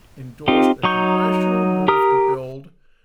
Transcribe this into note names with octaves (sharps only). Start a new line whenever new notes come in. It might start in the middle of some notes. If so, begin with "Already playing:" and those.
C4 D#4 F4 G4
F#3 D#4 C#6 G6
G4 A#4 A#5 D#6 F6